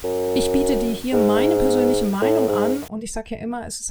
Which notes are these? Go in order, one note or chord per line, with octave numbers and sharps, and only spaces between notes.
F#2
G#2
A2
G#2